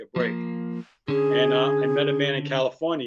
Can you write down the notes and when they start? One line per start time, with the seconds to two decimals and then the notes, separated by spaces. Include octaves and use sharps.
0.16 F3 A#3
1.08 D3 C#4 G#4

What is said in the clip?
a break. And uh, I met a man in California.